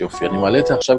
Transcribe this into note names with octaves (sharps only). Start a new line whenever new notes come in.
F#4
D3
E4
E3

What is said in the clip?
יופי, אני מעלה את זה עכשיו